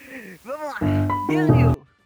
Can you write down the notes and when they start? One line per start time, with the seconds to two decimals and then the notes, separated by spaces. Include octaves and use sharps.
0.81 G1
1.10 B5
1.29 D#3
1.49 E1